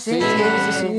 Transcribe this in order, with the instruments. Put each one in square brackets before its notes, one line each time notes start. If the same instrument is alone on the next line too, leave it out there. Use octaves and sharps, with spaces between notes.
[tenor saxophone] B2 [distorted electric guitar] C#4 A4 [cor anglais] E4 [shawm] B5
[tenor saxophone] G3 [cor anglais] F#5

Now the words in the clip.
Sí, sí, sí, sí.